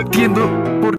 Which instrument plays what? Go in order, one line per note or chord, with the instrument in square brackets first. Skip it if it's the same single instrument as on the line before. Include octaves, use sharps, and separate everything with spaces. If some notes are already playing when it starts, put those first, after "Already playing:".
Already playing: [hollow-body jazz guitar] B1 [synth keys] G#4
[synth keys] F#4
[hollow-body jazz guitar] A2 [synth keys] G4
[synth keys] F#4
[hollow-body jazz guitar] E3
[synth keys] F4
[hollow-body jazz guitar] B2 [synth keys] E4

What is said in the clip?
entiendo por